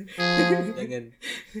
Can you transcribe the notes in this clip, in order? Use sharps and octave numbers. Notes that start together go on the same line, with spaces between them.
F3 G#4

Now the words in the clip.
Jangan.